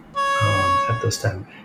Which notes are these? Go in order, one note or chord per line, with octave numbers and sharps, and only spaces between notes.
C#5